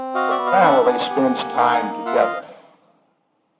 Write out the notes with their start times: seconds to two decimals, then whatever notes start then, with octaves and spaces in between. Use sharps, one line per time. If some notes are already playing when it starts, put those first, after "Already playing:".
Already playing: C4
0.15 F#4 D#5 F5
0.31 D5 E5
0.38 B3
0.47 D#5 F5
0.63 D4 E5 F#5
0.86 B3 F#5 G#5
1.10 G4
1.35 A#3
1.58 D#4 F5 G5
1.74 F#5 G#5
1.82 A#3
2.06 F4 E5 F#5
2.21 D#5 F5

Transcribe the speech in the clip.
the family spends time together.